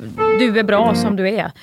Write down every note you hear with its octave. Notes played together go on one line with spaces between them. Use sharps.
A4
G2 F3 A#3 G4